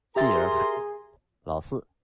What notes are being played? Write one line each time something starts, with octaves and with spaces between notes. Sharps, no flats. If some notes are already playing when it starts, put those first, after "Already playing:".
G4 G#4 A#4 E5 A#5 C6 A6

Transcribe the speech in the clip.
济尔海，老四